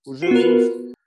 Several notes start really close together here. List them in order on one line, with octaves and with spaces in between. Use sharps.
F4 F#4 B3 A#4 B4